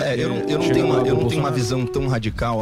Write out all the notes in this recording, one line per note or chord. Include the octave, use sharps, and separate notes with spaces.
B2 G3 D4
E4
F#4
F#4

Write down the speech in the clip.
É, eu não, é, eu não tenho, uma, eu não tenho uma visão tão radical